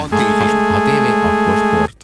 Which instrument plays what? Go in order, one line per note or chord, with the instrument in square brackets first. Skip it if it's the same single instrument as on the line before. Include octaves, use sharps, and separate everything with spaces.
[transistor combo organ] G#3 A3 G#4